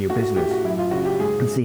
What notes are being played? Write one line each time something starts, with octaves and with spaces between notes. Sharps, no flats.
A3 F#4
F#4
A2 G4
F#4
F#2 E4
F4
C#3 F#4
G4
G#2 G#4